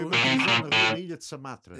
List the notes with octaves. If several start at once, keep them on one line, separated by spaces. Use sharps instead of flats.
A#2
C3
A#2
A2